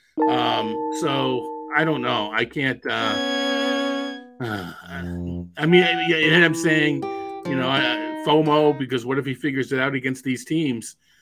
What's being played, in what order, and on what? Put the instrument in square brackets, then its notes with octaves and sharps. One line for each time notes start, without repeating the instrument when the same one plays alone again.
[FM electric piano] D#4 A#4 A5
[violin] B3 G#6 [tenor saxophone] C#4
[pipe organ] F2
F#5
[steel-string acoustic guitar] E3
G4
F3
D#4
D#4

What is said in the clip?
Um, so I don't know. I can't uh, uh I mean and I'm saying, you know, FOMO because what if he figures it out against these teams?